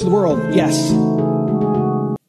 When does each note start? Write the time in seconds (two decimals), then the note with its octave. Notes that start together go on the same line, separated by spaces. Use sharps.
0.01 C#3 A4
0.30 E3 A3 C5
0.49 D#4
0.60 C#3 E4
0.89 E3 A3 F#4
1.18 C#3 G#4
1.48 G#3 F#4
1.61 G#4
1.74 C#3 F#4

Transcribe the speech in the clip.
of the world, yes.